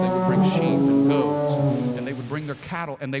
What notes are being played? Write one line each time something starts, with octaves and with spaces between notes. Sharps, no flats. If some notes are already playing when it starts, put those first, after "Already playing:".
Already playing: F#3
D3
G3
F#3
E3
C#3
C#3
D3
C#3
B2